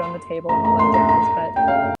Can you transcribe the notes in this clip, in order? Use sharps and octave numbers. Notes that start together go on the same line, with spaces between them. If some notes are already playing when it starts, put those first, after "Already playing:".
Already playing: C6
A#5
A#5
C6
A#5
A#5
G5
F5